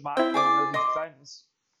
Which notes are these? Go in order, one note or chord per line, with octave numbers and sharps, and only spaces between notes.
C4 E4 G5
G#4 D5 D6
D#5 C6 D6